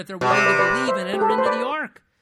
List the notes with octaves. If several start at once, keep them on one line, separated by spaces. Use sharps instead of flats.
B2
C3 D5
E5
B4 D5
B4 D5
C5 E5
G4
A4
B4
C5
B4 D5